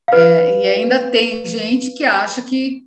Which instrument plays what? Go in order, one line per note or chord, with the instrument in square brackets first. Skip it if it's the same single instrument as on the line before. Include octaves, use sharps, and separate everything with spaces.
[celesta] B4 F5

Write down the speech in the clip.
é, e ainda tem gente que acha que